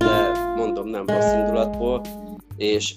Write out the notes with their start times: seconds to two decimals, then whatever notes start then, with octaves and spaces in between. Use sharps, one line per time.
0.01 F4
1.08 G#3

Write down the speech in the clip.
de mondom nem rossz indulatból, és,